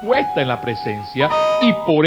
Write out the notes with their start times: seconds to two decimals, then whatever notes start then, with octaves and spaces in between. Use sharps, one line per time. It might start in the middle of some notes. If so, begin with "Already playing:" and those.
Already playing: F#5
0.13 G#5
1.20 B5
1.30 D#5 A#5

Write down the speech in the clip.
puesta en la presencia, y por